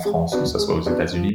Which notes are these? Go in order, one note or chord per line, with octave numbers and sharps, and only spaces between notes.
G#3
B3 D4 F#4 B4
G#3
B3 D4 F#4 B4
F3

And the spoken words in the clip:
France, que ça soit aux États-Unis,